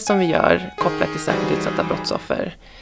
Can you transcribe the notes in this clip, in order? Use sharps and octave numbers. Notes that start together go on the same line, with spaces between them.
F#5 G#5
D#3 G#4
E3 G3 D#4 F#4 G#4 C5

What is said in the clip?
som vi gör kopplat till särskilt utsatta brottsoffer.